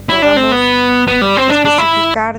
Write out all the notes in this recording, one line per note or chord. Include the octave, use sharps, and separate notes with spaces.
E4
D4
C4
B3
B3
G3
C4
D4
D4
E4